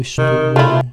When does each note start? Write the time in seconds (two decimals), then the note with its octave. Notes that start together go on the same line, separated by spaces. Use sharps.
0.18 C3 D#3
0.56 A3 E4 F4